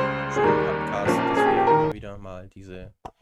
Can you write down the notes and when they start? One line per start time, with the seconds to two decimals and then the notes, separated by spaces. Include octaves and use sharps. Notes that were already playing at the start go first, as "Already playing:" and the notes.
Already playing: C#2 C#3 G3 C5
0.36 G#4
0.44 D#2 D#3 G3 A#4
1.05 A#1 A#2 F3 A#3 C#4
1.37 G#4
1.46 G4
1.56 G4
1.67 D#3 A#4